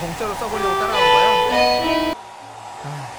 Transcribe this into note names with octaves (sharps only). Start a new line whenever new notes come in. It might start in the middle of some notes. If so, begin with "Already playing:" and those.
G4
A4 B4
B3 D#5
D#4 E4